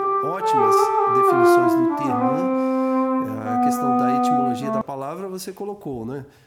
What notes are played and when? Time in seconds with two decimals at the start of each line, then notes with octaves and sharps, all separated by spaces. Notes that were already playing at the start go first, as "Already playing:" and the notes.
Already playing: G4
0.39 A4
0.60 G4
0.80 A4
1.00 G4
1.30 F4
1.60 E4
1.90 D4
2.09 B3
2.20 C4
3.40 B3
3.70 B3
4.60 A3